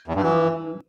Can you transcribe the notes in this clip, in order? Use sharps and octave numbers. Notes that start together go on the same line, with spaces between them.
E2
G2
E3